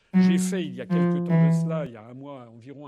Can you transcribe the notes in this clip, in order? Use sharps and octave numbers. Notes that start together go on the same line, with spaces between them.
F#3
F3
E3